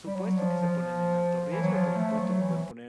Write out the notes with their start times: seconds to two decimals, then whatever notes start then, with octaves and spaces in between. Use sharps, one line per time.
0.07 G3
0.15 F#3
0.38 F3
0.61 F3
1.51 E3
1.62 F#3
1.73 F3
1.96 A3
2.18 F#3
2.41 E3